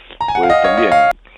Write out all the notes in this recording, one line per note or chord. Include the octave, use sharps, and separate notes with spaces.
A#5
G#5
F#5
F5
D#5
C#5
D#5
F5